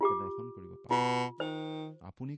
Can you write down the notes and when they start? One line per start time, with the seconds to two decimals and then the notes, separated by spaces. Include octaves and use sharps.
0.01 F4 G4 D6
0.91 B2 F4
1.40 D#3 C5